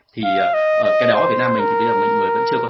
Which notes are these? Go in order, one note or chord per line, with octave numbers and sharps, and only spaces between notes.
F5
D#5
D#5
C5
A#4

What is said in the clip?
Thì ở cái đó ở Việt Nam mình thì bây giờ mình người vẫn chưa có